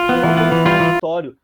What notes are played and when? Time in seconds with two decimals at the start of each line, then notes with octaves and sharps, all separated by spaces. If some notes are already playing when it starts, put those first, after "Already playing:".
Already playing: F4
0.09 B3
0.23 E3
0.37 B3
0.52 E3
0.66 G3 F4
0.80 E3